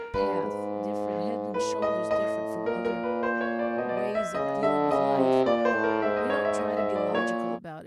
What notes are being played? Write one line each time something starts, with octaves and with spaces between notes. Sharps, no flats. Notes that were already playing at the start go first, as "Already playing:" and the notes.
Already playing: A#4
G2 B4
G#2
A2 B4
D#5
D#5
A#2 A#4
A#4
B4
C5
C#5
D5
B2 D#5
D5
D#5
E5
C#3 D#5
D3 E5
C#3 D#5
C3
A#2 D5
C5
A2
A#4
G#2 E5
D#5
C#5
E5
D#5
E5
D5
A#2 C#5